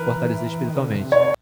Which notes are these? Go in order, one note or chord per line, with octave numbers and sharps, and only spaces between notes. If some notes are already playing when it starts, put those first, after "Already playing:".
Already playing: E3 A#4 B4
D#3
D3
C3
C3
C#5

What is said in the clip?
fortalecer espiritualmente.